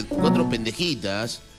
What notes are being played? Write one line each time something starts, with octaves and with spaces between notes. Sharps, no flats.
D4
F#3
B2